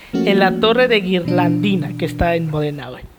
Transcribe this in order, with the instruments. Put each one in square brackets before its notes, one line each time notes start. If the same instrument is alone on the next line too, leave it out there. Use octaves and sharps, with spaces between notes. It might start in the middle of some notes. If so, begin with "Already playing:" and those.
[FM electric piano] F3 A3 A#3 C#4 F#4
B2 E3 D4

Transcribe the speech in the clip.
en la torre de Guirlandina que está en Modena hoy.